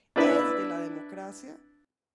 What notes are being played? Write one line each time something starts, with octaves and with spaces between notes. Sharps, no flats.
D4 E4 B4 E5